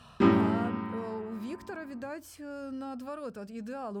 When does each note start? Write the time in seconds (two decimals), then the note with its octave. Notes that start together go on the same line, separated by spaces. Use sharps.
0.20 F#2 A2 G3